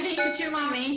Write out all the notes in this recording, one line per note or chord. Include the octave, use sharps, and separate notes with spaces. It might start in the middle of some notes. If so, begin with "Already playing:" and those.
D5 G#5 F#6 C#7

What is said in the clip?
gente ultimamente